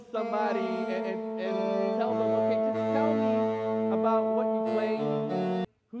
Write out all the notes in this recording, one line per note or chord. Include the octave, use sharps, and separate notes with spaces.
A3 A#3
G3 A3
A2
A2 A3
A#2
D3
F#3 A#3